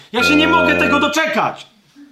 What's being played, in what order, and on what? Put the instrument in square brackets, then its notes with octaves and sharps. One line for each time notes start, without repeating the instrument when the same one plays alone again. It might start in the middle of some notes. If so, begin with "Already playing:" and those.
[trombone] F2 [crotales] F6 D#7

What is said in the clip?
Ja się nie mogę tego doczekać.